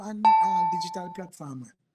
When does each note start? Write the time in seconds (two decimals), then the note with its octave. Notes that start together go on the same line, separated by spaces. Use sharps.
0.25 A5